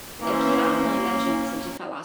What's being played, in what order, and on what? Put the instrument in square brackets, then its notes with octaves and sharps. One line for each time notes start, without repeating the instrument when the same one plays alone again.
[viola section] E3 C#4 C5 [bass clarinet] A#3
[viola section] C#4